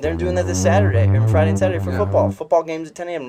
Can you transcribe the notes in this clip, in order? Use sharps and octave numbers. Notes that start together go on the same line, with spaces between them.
E2
F#2
G2
G2
A2
F#2
G2
G2
G2
F#2
G2